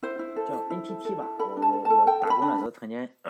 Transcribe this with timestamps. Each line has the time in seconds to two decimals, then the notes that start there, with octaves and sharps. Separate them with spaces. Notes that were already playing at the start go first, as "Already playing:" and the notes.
0.03 E4 C5
0.19 E4
0.36 A4
0.53 E4
0.70 E4
0.89 A4
1.05 A4
1.22 E4
1.39 A4 B5
1.57 D4
1.62 A5
1.73 A4
1.85 A5
1.90 A4
2.07 A4 G5
2.25 A4
2.30 B5
2.42 D4